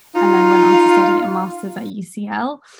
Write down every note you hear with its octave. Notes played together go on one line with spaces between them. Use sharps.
D#4 F4